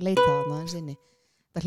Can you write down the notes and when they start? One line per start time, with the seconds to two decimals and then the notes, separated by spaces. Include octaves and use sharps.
0.17 B4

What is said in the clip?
leita þarna aðeins inni. Það